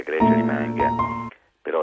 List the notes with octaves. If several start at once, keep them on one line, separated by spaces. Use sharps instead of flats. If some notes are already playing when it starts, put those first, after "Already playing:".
A#2 A3 A#5
A#5
C6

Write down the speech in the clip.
Grecia rimanga, però